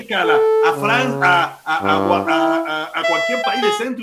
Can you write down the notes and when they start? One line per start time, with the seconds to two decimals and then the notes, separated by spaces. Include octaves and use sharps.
0.24 A4
0.75 C#3
1.82 G2
2.26 E4
3.04 E5
3.44 G5
3.62 G#4